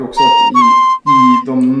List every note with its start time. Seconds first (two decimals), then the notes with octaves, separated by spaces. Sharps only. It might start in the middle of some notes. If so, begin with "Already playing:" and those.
0.17 A#5
0.55 C#6
0.62 C6
1.07 C6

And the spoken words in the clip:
också att i, i de